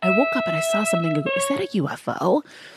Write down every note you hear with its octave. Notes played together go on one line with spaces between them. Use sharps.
E5
C#5